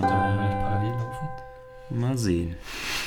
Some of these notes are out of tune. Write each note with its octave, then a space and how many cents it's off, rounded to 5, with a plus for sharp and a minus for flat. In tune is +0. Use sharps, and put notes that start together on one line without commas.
C5 -40 G5 +0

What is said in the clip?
Ähm, Dann brauchen wir nicht parallel laufen. mal sehen.